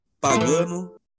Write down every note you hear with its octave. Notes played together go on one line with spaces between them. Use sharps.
C#3
F4
A3
E3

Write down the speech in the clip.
Pagano,